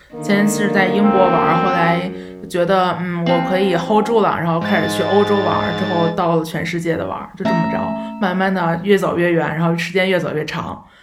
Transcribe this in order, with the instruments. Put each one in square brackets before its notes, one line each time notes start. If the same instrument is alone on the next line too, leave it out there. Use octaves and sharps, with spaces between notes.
[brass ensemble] D3 A#3 [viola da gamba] D#3
[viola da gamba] F#2 [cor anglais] C4
[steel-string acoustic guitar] D#2 C4
[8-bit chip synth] G#2 A6 [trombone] G#3
[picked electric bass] A3 C#4 [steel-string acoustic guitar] E5 A#5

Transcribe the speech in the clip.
先是在英国玩，后来 觉得嗯我可以 hold 住了，然后开始去欧洲玩，之后到了全世界的玩，就这么着，慢慢的越走越远，然后时间越走越长，